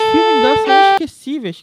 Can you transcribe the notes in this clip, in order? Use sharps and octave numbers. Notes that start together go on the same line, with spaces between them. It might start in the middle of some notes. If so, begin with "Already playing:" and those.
Already playing: A4
G4